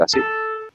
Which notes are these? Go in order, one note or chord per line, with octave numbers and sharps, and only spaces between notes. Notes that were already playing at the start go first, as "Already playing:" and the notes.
A4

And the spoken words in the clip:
así.